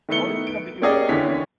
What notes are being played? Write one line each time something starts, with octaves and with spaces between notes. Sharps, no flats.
D#3 A3 B3 E4 C#7 G7
D7
A#3 C#4 G4 G#4 D5 D#5
D#2 D3 E3 C#5 B6